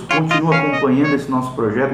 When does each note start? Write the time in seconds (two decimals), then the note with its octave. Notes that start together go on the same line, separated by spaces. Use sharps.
0.11 F4 C#5
0.31 F4 D#5
0.52 C#4 F5
0.73 D#5
1.04 C#5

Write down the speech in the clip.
Continue acompanhando esse nosso projeto.